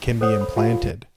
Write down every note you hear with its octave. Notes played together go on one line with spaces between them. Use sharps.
A4 C5 C#5 F#5 D#6
B5
F4 G4 F5 F#5 A5 B5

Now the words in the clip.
can be implanted.